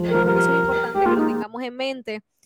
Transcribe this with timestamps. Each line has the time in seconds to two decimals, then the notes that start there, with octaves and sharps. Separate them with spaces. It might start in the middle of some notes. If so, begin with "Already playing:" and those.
Already playing: F3
0.09 A#4
0.14 F3
0.26 G3 A#4
0.94 G#3 G4
1.05 A#3 F4
1.17 D#4